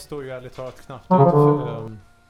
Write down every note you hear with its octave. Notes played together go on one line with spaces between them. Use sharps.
F#3
C#3
F3
D3